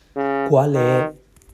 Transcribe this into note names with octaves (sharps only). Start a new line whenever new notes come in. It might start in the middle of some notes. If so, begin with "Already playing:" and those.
C#3
D#3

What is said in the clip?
Qual è